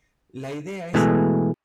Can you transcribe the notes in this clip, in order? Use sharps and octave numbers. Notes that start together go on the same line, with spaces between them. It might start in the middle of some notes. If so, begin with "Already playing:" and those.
B2 E3 G#3 A3